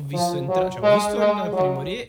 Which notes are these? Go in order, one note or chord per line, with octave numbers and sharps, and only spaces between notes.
F3
F#3
G#3
G#3
F#3